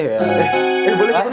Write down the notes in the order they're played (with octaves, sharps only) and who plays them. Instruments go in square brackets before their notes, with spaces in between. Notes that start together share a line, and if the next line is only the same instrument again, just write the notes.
[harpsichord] G#2 F3 F#3 [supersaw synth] F#5 G#5
[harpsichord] C4 D#4 A5 [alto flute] F#4